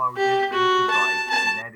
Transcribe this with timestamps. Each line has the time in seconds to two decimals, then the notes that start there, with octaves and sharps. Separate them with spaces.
0.16 G4
0.52 F#4
0.90 A5
1.30 A5